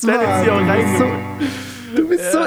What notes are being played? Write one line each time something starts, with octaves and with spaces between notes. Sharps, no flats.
G2 B2